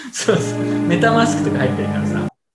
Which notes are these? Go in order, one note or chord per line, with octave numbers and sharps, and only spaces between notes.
A#2 G#3 D4 G#4
G#2 D#3 G3 D4
G2 D3 G#3 D4
F3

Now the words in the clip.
そうそう。メタマスクとか入ってるからさ。